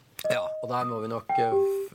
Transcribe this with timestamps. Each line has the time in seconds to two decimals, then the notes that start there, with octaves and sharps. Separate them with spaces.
0.24 D#5
0.82 D#6
1.29 G5
1.52 G4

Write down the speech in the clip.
Ja, og der må vi nok eh,